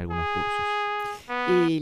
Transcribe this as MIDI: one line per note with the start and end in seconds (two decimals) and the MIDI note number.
0.11 1.15 68
1.29 1.66 59